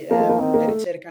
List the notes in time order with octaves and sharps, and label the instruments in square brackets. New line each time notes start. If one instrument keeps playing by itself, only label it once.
[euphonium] F3 [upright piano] A#3
[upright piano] A3
A#3
[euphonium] D#3 [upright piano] C4
[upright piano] A#3
A3